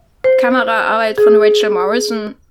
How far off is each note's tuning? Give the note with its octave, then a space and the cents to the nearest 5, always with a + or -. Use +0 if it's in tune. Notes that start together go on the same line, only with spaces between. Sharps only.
C5 -10
G#4 +20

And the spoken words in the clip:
Kameraarbeit von Rachel Morrison.